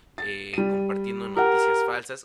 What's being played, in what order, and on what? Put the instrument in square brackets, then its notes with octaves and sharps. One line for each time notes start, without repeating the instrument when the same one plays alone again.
[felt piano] A6
G3 D#7
[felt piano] G4 F#5 [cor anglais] A#4